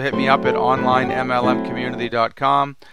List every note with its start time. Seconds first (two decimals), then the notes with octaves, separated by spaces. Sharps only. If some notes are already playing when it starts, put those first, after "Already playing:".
0.12 F#3 A3 C4 E4 C5
0.45 A4
0.76 F#3 A3 C4 E4 B4
0.92 G4
1.03 F#4
1.09 G4
1.40 F#3 A3 C4 E4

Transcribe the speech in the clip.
hit me up at onlinemlmcommunity.com.